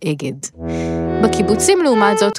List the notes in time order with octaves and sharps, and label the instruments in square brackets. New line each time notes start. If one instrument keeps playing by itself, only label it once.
[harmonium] E2
[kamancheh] F#4
A4